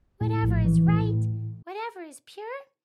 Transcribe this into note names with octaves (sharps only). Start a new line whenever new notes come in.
A2
A#1
E3
A2